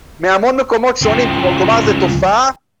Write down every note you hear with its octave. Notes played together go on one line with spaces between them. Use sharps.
C#2 C4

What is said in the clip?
מהמון מקומות שונים, כלומר זו תופעה